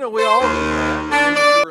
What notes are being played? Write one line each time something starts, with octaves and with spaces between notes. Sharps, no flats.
C5
D#2
D4
D5